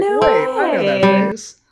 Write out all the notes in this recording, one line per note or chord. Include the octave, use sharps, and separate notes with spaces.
C4
G3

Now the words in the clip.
No wait, I know that face.